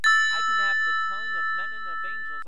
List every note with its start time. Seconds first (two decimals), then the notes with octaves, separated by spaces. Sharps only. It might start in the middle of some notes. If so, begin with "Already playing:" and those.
0.04 E6 A6